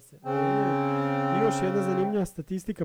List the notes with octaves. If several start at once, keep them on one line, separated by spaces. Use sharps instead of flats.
C#3 C4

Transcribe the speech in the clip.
se mijenjaju. I još jedna zanimljiva statistika